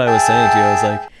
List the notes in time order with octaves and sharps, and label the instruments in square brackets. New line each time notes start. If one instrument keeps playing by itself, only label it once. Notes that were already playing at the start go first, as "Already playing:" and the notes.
[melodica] G#4 E5 G5 A5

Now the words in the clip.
I was saying to you. I was like,